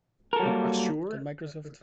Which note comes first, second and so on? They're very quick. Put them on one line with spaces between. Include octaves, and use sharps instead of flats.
A#4 A4 F#3 G3 A#3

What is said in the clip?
Azure, Microsoft.